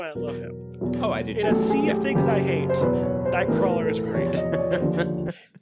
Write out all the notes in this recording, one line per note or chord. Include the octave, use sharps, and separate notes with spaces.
E2 B2 F#3 A#4
E2 B2 F#3
G#4
A1 A2 F#3 A4
G#4
G4
F#1 F#2 C#3 G4
C5
E2 B2 F#3 B4
C#5
C5
B1 A2 E3 A#4
B4
A#4
A4
E2 C3 F3 C#5
D#5
C#5
D5
C5
D#2 D3 F3 C#5